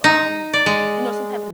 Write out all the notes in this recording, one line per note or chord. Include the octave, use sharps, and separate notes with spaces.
D#4
D5
G#3